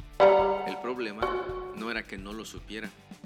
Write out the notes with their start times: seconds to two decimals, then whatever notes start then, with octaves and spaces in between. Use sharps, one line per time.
0.20 G3 F#5 A#5
1.22 F#4